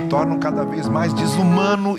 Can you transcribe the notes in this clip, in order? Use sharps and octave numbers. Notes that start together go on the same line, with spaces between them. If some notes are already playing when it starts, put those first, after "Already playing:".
Already playing: E3
C#4
G#3
A2
G#3
G#4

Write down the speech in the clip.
tornam cada vez mais desumano